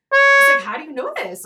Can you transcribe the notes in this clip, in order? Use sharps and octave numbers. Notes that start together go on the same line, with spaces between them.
C#5